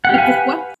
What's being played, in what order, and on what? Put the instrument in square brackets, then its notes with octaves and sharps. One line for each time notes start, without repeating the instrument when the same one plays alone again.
[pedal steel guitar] F#5
G4
F5
G#5
B4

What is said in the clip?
Et pourquoi?